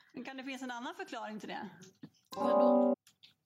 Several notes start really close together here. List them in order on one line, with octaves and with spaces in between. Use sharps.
C5 G3 C#4 B3